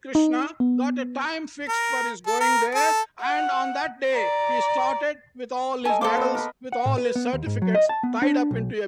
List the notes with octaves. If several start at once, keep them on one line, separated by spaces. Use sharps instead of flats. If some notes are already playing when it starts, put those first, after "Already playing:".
D#4
B3
A#4
A4
A#4
A4
F#5
D5 A#5
A4 D#5 G#5
A#3 A4 C5 C6 D6
B3 A#4
A#4 B5
F#5
A2
B4
B3
D#2
G#2
F#3
D#5
A5
B3
D4
B1